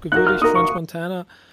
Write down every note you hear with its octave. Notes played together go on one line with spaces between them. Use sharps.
D#4 F#4 A#4 F#6
F6
D#4 F#4 A#4 D#6
C#6